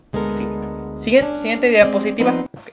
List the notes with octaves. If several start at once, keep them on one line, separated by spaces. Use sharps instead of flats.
D2 G#3 B3 A4 A#4
C#4 D4
G#3 C4 D5
F3 B3 C4 D#4 B4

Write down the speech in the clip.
Así. Siguiente, siguiente diapositiva.